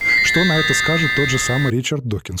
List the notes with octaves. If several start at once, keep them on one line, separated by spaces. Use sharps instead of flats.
C7
B6
A#6
A6
G6 G#6
D#6
G6
D#6
G6
D#6